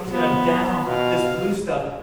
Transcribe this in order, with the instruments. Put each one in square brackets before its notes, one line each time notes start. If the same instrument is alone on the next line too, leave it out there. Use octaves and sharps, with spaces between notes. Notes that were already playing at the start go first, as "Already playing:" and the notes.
[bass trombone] F3 [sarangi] B3
[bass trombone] B2 [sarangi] F5